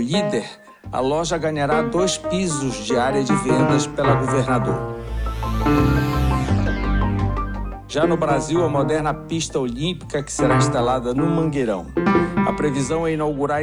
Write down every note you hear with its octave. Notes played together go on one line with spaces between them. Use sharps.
G#3
A#3
D#4
D#4
D4
C4
A#3
G#3
G3
D#3
D#3
D3
C3
A#2
C3
C3
C3
A#2
D3
F3
D#3
C3
D3
D#3
D3
C3
D3
A#2
D3
F3
G3
F3
G3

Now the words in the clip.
líder, a loja ganhará dois pisos de área de vendas pela governador. Já no Brasil, a moderna pista olímpica que será instalada no Mangueirão. A previsão é inaugurar